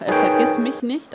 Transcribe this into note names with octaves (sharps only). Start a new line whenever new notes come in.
D#4 G#4 A#4 B4 C#5 G5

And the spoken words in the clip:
äh, Vergiss mich nicht.